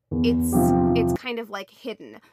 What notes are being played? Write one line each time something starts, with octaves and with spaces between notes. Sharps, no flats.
E2
C3 F3 C4 G4